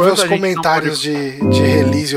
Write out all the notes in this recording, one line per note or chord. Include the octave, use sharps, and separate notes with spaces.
G2 E3 B3 C5